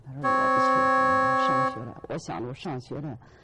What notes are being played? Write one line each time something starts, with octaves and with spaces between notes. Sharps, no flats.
C4 C#5